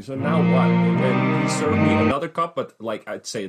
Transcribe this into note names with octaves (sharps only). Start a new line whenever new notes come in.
A#2 F3 A#3
C3 D#3 G3
G2 D#3 A3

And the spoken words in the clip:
So now what?" And then he served me another cup, but like I'd say a